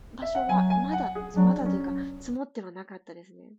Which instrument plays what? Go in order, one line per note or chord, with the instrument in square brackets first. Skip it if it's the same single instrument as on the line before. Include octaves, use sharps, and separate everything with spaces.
[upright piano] E5
F#5
[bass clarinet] F#3 [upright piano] G#5
[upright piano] G#5
F#5
G#4
[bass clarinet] F#3 [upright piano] D4
[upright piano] C#4